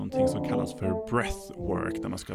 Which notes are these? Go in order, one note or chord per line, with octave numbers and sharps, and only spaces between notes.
F2 D3 C4
B3
A3
G3
A2 E3 F3